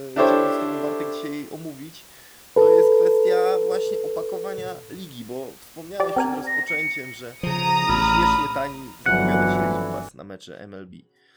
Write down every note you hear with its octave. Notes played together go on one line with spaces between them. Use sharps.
D4 E4 G4 A4 C5 C#5
A4 B4
G4 D5
C4 A#4 G#5
A#6
C#7
C#3 F3 A#5 D#6
A1 B5 F6
G1 F2 D3 E3 F#3 F#5